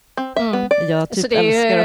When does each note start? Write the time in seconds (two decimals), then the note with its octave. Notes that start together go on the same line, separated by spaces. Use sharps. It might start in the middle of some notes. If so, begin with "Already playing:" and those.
0.17 C4
0.36 E5
0.53 B3
0.71 D5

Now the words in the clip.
Mm. Jag typ älskar ju...